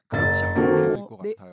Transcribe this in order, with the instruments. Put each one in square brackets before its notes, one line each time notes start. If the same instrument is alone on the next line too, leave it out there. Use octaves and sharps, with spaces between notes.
[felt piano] F#1 A6
D#3 A#3 C4 F#4 A4